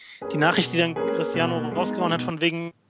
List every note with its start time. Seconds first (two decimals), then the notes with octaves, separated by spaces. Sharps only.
0.22 A#3 C#4 G#4 B4
0.59 B2
0.96 A#3 C#4 G#4 B4
1.34 B2 B3
1.54 A#3
1.71 G#3 B3 D#4
1.99 A#3
2.09 B2 B3